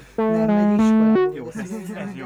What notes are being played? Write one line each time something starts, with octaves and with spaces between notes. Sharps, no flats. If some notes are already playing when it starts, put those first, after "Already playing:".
A3
G#3
A3
F#4